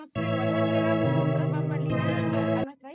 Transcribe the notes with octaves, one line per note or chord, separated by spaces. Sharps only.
A2 E3 C#5 E5
C3 D#3
A2 E3 C5 D#5
C#5 E5